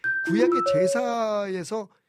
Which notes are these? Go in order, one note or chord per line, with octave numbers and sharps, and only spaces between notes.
G6
E4
F4
E6
C#5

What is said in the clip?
구약의 제사에서